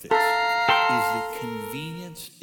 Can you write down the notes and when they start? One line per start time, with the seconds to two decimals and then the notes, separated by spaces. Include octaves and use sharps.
0.11 A4 F5 A#5 C7
0.69 A4 G5 A5 C6
1.31 A#4